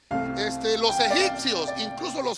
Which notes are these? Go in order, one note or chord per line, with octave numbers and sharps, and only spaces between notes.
C2 C3 A3 C4 F5
G5
F5
D5
F5
D5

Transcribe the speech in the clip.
Este, los egipcios, incluso los